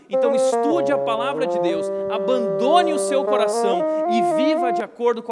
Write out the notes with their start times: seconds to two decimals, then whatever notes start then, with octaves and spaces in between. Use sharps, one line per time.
0.13 C4
0.24 C#4
0.32 C4
0.52 A#3
0.72 C#3
0.91 C#3
1.17 C#3
1.35 D#3
1.44 F3
1.70 G3
3.27 G#3
3.53 A#3
3.73 F4
3.80 D#4
4.06 F4
4.32 D#4
4.58 F4